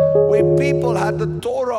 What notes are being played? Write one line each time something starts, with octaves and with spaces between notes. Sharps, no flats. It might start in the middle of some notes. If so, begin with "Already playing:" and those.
Already playing: F2 D#3 C#5 D#5
G#4
F2 D#3 F4
D#2 D#3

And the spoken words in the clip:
where people had the Torah